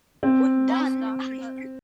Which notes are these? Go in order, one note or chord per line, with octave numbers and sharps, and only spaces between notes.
C4